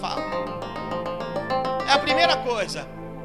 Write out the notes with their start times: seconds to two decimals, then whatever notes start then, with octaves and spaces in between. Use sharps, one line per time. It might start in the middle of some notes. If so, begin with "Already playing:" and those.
0.17 D#4
0.32 F3
0.47 F3
0.62 A#3
0.76 D#4
0.91 F3
1.06 F3
1.20 A#3
1.36 D5
1.50 C4
1.65 C4
1.80 G4
1.94 D5
2.09 C4
2.24 C4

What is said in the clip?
falam. É a primeira coisa.